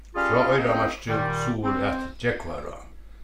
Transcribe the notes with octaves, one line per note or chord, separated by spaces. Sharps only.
G3 C#4 F4 G#4 A4 F5
A#3 C4 C#4 G#4 D#5 G5
A#2 D#3 G3
C4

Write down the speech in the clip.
fra øyramerskje sur et djekvara.